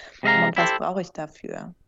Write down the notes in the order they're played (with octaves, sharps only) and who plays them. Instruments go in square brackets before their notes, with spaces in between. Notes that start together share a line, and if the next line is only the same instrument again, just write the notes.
[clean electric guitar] C3 G#3 D#5 F5 A#5
E4 G4 A4 C5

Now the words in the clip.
Und was brauche ich dafür?